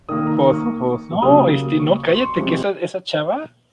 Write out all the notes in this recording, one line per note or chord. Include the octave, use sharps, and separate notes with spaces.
D#3 A#3 D#6
A#5
C#6
C#3 F#3 A#3 D#6
C#6
C#6
C6
C#6
C3 F3 G#3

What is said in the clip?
Fosfo, fosfo. No, este, no, cállate, que esa, esa chava